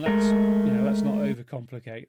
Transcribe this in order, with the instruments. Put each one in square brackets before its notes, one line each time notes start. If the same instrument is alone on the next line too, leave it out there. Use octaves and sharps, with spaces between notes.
[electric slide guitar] G#3 A3 A#4